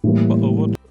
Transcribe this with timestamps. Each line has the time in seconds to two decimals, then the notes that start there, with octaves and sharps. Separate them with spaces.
0.04 A2 E3 G3 A#3